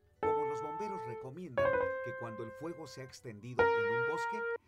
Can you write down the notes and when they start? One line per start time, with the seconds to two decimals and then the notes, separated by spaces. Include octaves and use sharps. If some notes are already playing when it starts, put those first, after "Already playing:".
0.23 A4
1.58 C#5
1.65 C5
1.73 B4
1.80 C5
3.59 A#4